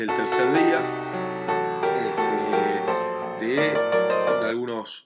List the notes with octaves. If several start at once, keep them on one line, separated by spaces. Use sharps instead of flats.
C2 F#4 A4
F#4 A4
C2
D#4 G4
C3
F#3
A1 F#4 A4
A1 G4 A#4
A2 F#4 A4
F#3 G4 A#4
A#1 A4 C5
A#1
A2 A#4 D5
A#4 D5
F#3 A#4 D5
C5 D#5
G1 A#4 D5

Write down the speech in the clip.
del tercer día, de algunos,